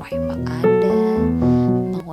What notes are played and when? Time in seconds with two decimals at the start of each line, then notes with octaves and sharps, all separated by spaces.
0.12 E2 C#5
0.38 B2
0.64 F#3 A4
0.90 A3
1.16 E2
1.42 B2
1.68 F#3